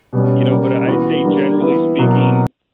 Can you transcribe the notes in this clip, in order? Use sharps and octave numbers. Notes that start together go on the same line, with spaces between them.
B2 G3 C#4
C#3 G3 A#3
E3 B3 F#4
D3 G3 A#3
E3 B3 E4
B2 F#3 A#3